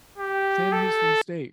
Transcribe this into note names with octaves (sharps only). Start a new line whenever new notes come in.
G4
A4